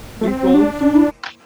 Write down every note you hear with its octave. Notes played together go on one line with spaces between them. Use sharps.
A3
C4
D4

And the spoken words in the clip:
enquanto